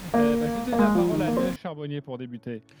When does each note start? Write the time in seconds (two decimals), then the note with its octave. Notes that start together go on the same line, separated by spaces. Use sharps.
0.14 A#3
0.73 A#3
0.79 G#3
0.95 F3
1.11 D#3
1.27 A#3
1.37 C4